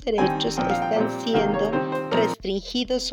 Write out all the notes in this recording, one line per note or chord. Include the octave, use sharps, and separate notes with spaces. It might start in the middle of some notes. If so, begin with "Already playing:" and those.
D#3 G3 C4 G#5
A#2 F3 C4 G5
F5
G5
A#2 G3 C4
C3 D#3 G3 A#3 F5
C#5
D#3 G3 C4 C5
C5
A#2 F3 C4 A#4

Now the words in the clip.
derechos están siendo restringidos